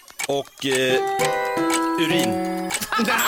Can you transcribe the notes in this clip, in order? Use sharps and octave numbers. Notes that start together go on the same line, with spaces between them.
G4 D6
B4 C5 D#5 B5
E4
F#3